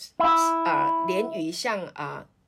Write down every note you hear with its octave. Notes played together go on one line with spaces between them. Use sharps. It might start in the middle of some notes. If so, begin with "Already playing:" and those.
E4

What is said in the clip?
啊连于像啊